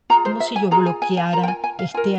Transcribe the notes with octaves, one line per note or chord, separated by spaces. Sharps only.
F4 G#4 A#5
C5
E5
G#5
F4 G#4 A#5
G#5
G#5
G#5
F4 A#4 A#5
G5
G#5
G#5
F5
F4 A#4 G#5